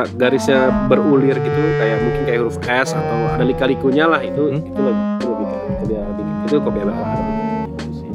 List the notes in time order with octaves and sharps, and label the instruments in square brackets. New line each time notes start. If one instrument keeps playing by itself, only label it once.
[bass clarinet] A#3
A3
A#3
A3
G#3
G#3
D3
E3
D#3
E3
F#3
G#3
A3
G3
F#3
G3
G3
G#3
A#3
A3